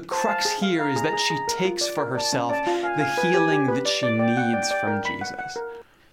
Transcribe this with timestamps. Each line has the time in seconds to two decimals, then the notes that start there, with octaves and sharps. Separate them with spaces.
0.11 C5 A5
0.28 F5
0.45 G#4
0.62 F5
0.79 F5 A#5
0.96 G#4
1.13 G#4
1.30 G#4
1.48 A#4
1.65 F4
1.81 D5
1.98 A#4
2.15 D5 A5
2.33 C#4
2.49 D5 A5
2.67 F4
2.83 F5 G#5
3.00 F5
3.17 B4
3.34 G4
3.51 G4
3.68 B4
3.85 D5
4.03 D5
4.19 D5 G5
4.37 F#5
4.54 D5
4.71 D5
4.87 A#4
5.05 B5
5.21 F#5
5.39 F#5
5.56 A#4